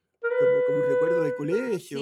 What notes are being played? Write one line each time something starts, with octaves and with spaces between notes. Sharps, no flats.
A#4
B4
A#4